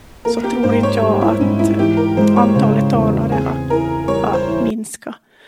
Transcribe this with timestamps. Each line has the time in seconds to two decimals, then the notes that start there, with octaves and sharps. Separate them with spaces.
0.25 A#3 A#4
0.44 G4
0.63 G#2 C5
0.83 C#5
1.02 G3
1.21 E4
1.40 G#2 C#4
1.59 E4
1.79 E3 G4
1.97 A#4
2.17 G#3 C5
2.36 C#5
2.55 C#3 C5
2.93 E2
3.32 C4 G#4
3.70 E3 A#4
4.08 G3 C#5
4.33 C5
4.47 E3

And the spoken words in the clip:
så tror inte jag att antalet talare har, har minskat.